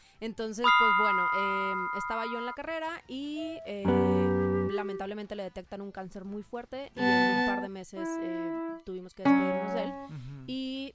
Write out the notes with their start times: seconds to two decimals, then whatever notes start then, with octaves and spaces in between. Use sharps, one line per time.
0.64 B5 D#6 F6 C7
3.36 E5
3.85 F#2 B3 G4
6.99 B3 A5
7.97 E4
9.25 F#3 C#4